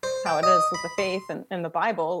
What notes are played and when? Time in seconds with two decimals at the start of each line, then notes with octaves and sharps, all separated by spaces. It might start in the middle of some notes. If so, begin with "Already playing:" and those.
0.03 C5
0.26 G5
0.43 D#5
0.74 B5
0.98 C6